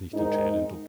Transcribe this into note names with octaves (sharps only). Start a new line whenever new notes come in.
G#2 D#3 D#4